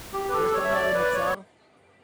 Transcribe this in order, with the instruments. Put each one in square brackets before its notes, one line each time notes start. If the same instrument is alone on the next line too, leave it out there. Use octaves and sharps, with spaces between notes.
[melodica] G4
B4
A4
C#5
E5
D5
B4
D5
C#5